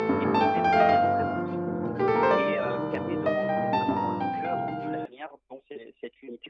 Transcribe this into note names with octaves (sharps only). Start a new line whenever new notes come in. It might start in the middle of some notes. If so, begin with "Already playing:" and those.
Already playing: A1 A4
G2
A1
A5
A3 G5
F2
G5
A3 F5
D#5
G1 F5
G1
G1
F3
F3
F1
A#2
A#2 G4
A4
A#1 A#4
C5
G3 D5
G3
C2
D#3
G1
D#3
G3 D#5
C2
G5
A#2
G2 A5
G2
A#5
F3
C4 G5
A3
F5
C2
D#3 F5
D#3